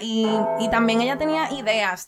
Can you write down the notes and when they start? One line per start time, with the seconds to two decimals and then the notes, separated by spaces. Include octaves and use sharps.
0.23 C3 E3 G#3 A4
1.32 G4